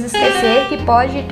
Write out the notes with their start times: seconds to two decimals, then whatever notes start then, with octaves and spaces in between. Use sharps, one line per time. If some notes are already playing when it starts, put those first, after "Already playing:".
0.14 G#4
0.24 G4
0.35 F#4
0.44 G4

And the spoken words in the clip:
esquecer que pode